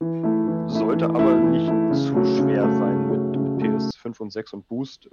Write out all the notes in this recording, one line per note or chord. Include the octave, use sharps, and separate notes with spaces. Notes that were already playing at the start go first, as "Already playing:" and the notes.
E3
A3 E4
E3
A3 E4
E3
A3 E4
E3
A3 E4
C#3
F#3 A3
C#3
F#3 A3
C#3
F#3 A3
C#3
F#3 A3